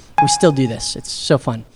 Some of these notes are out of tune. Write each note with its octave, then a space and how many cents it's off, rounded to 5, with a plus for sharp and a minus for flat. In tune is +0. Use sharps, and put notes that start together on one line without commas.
G#5 -5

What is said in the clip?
We still do this, it's so fun.